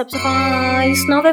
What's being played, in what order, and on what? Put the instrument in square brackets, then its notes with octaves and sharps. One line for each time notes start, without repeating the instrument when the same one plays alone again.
[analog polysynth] F#2 C6 E6 C#7 D7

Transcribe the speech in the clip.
A pessoa fala, ah, isso não vai